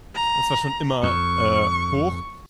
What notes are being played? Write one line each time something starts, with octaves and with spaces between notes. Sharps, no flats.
A#5
F2 C#6